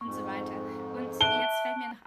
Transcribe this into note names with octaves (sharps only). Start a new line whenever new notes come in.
F2 G#2 C#6
E5 A5 F#6 D7 G7